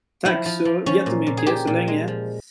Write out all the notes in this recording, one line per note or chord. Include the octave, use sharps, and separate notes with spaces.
F3 E4
F3
F3
F3 C#4
A#2
A#2
G#4
A#2 G4
A#2
G#3
F3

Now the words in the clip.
Tack så jättemycket så länge.